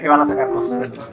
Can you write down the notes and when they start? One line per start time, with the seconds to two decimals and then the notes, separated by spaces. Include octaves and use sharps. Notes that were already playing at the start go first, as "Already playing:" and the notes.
0.05 D4
0.29 G4 D#5
0.48 F4
0.69 B3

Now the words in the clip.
que van a sacar cosas péndulo.